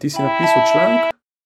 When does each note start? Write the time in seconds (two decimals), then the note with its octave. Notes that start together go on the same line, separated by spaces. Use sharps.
0.16 E4 G5 B5
0.43 E5 A5
0.71 E5